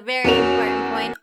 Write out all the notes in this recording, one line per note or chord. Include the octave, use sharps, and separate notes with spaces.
E2 C#4 F#4 A#4 F7